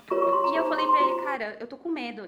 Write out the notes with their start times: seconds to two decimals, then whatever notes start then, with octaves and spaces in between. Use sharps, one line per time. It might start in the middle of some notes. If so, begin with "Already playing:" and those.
0.10 F4 A#4 C#5 C#6
0.22 C#6
0.33 C6
0.44 A#5
0.55 D#4 G#4 C5
0.66 A#5
0.78 C6
0.89 C6
1.00 F4 C5 A#5